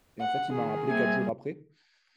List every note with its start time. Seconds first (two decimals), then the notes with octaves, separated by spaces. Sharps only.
0.21 F#5
0.53 D#3 G#4
0.88 G3 A#3 C4 E5 G#5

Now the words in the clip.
Et en fait, il m'a rappelé quatre jours après.